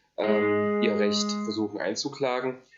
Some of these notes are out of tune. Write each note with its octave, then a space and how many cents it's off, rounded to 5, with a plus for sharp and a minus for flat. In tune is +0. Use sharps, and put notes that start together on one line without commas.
G#3 +0